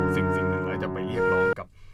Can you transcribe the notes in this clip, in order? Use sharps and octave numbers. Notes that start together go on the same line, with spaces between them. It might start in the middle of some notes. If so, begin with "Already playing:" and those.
Already playing: F#2 D3 F#3 A#4
A#4